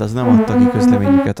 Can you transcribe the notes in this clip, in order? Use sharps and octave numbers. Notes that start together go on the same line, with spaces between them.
B3
A3
B3
C#4